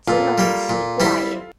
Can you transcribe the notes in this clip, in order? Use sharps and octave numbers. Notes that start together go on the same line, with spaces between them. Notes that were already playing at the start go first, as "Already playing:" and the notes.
A#2 F4 A4
G3 A#3
A#2
G3 C4 E4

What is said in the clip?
真的很奇怪耶。